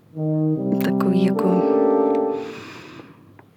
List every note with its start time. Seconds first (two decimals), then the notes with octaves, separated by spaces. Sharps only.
0.16 D#3
0.56 C3 G3
1.34 A3 A#3 C#4 D4 G4 A4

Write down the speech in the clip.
takový jako